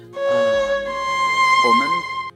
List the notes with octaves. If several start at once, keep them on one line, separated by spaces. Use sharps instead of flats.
C#5
C6